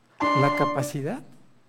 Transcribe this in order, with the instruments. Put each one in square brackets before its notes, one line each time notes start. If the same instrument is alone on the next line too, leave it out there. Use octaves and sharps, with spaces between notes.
[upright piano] D4 [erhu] C6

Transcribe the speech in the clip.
la capacidad